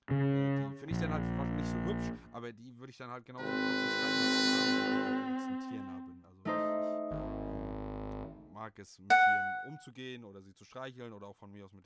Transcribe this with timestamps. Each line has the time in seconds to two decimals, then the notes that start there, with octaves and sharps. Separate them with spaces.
0.11 C#3
0.91 A#1
3.40 G#1 C4 B4
6.45 A3 D#4 C5
7.11 G#1
9.10 F#5